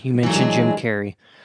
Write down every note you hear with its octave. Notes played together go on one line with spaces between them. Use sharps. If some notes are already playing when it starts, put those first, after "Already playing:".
E3 F#3 G#3 A3 D4